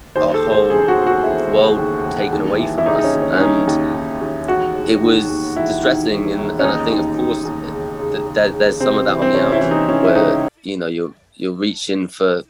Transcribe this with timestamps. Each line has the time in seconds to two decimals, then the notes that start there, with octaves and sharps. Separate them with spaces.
0.16 D#2 C5
0.34 A4
0.43 C#3
0.52 C5
0.70 E1 G#4
0.88 F#4
0.97 E1
1.07 F#4
1.23 E1 E4
1.51 C#3
1.79 D#2
2.05 E1
2.33 D#2
2.59 E3
2.78 E4
2.86 C#3 D#4
2.99 D#4
3.04 C#4
3.14 D#2
3.22 C#4
3.34 C#4
3.40 D#2 D#4
3.67 D#2
3.94 D#2
4.21 D#2
4.48 E1 F#4
4.75 E1
5.02 D#3
5.29 D#2
5.56 E1 E4
5.84 D#3
6.11 E1
6.38 E1
6.59 C#4
6.64 D#2 D#4
6.92 D#2
7.18 D#2
7.45 D#2
7.72 C#3
7.99 C#3
8.27 C#3
8.54 C#3
8.80 C3 C4
9.08 E3
9.22 C4
9.35 C3 C#4
9.52 E4
9.61 E3
9.71 D#4
9.89 E3 C#4
10.05 E4
10.15 C#2 D#4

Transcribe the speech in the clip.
our whole world taken away from us, and it was distressing. And and I think, of course, that there's some of that on the album where you know you're you're reaching for